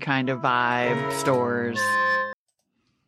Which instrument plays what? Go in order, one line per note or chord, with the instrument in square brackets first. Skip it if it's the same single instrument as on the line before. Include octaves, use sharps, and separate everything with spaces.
[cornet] E4
[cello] C#3 A#4
G#2
[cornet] C5 [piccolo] A6